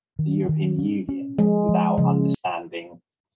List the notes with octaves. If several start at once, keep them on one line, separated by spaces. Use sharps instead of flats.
D#3
D#3
C#4
C#4
F3 G#3
F3
C#3 F3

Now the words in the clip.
the European Union without understanding